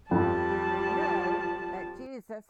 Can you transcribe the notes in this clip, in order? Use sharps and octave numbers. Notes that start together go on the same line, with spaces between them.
F2 F3 G3 A5